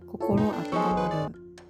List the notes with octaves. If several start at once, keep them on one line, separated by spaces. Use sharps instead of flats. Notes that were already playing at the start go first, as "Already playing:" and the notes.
E4 F4 A4 C#5
D#4 B4 G5
D4
F3 F#3 G#3 B3 D#4 A4 C5 C#5
D#3 B4
D5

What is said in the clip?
心温まる